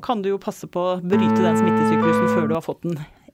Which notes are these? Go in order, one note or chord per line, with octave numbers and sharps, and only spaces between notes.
A2 A4
B4 D6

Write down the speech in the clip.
kan du jo passe på å bryte den smittesyklusen før du har fått den